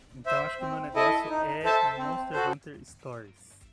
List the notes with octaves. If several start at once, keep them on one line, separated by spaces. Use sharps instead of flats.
C5 E5
C4
E4 A4 D#5
D#4
A4 C5 E5 A5
C4
F#4 A4 C5